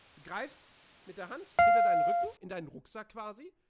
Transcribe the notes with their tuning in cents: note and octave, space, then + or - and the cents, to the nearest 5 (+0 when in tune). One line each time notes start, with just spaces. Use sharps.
F5 -10